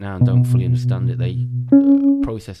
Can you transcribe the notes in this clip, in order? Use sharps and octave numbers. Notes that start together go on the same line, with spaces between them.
B2
C#4